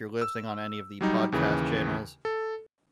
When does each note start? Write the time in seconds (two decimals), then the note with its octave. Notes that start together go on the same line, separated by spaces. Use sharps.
0.22 E6
1.01 F#3 G3 D#4
1.32 D#2 C#3 E3
2.25 A4